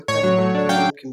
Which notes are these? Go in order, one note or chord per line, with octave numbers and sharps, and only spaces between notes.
A2 C#5
F#3 C#5
A3
D4
F#3 F5 G5